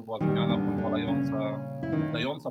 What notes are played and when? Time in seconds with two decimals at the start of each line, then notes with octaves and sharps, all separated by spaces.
0.20 A#2 D#3 G3 D#4
0.49 D3 D4
0.68 D#4
0.78 D3 D4
1.07 C#3 C#4
1.83 E4
1.92 D#3 D#4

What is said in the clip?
była zmiana pozwalająca, dająca